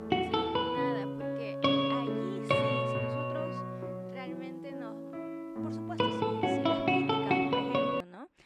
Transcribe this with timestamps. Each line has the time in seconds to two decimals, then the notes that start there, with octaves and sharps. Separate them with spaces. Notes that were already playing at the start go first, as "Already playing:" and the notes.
Already playing: E2 A3
0.12 F#4
0.33 E3 A4
0.55 B4
0.77 C#3
1.20 C#4
1.63 C#3 C#5
2.07 A3
2.51 B2 C#5
2.95 B2
3.38 F#3
3.82 F#3
4.26 E3
4.70 C#4
5.13 E4
5.56 A2
6.00 A2 B4
6.22 A4
6.43 C#4 F#4
6.65 E4
6.88 C#3 F#4
7.09 A4
7.31 C#3 F#4
7.53 B4
7.75 B3 C#5